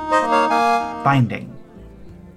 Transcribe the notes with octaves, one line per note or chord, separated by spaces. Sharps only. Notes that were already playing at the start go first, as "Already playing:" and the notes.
Already playing: D#4
C5 D#5
A#3
C#5 F5
A#3 F5 G#5
D#4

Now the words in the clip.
binding